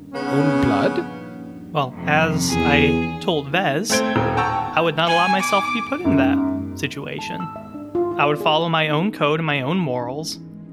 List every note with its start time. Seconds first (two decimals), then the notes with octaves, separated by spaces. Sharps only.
0.12 C#3 B3 C#4
1.91 F2 C3
2.49 E2 G#4
3.90 A3 C4 C5 G#6 D7 G7
4.16 D#1 D#2
4.37 F#5 G5 A5 A#5 C#6 E6
5.07 G#5
5.40 D6
6.05 F#2
7.19 A5
7.40 E6
7.56 E5
7.74 D4
7.95 F4
8.11 F4
8.24 D5
8.41 G#4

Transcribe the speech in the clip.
own blood? Well, as I told Vez, I would not allow myself to be put in that situation. I would follow my own code and my own morals,